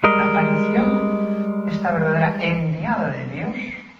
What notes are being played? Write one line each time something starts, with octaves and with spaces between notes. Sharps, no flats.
G3 G#3 A#4 D#5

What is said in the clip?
La aparición esta verdadera enviada de Dios